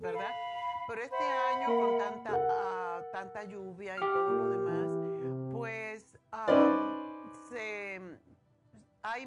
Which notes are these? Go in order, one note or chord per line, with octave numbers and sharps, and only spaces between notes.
A4
F5 B5
C5 E5 F#5 B5
A#3
A4 A#4 F#5
G4 F6
A#2
E3
C3
C#4 D#4 B4 C5 D5